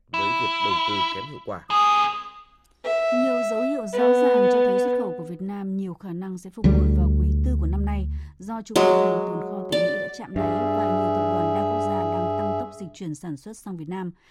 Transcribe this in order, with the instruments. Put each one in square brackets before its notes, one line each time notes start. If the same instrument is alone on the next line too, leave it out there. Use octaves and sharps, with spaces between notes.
[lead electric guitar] E4
[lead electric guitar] C3 G#4 [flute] D#6
[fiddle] E5
B3
[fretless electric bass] D2 G3
[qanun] F#3 G#3
D5
[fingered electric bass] G2 [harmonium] G#4 E5